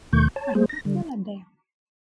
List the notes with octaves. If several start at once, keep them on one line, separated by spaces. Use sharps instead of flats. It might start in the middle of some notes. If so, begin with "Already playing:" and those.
D#2 B2 D#3 A3 C#6 G6
C#5 A5
G3 A3 A#3 G#4 C5
A#6
D3 G3